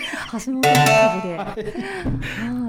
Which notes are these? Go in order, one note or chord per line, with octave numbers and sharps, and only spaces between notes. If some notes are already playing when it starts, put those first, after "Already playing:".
D3
D3
A3